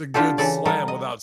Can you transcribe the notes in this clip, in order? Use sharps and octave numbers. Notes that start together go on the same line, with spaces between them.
B3 D4 F4 G4 A4
C#3 E3 A4 D5
G3 B3 A4 A#4
D#5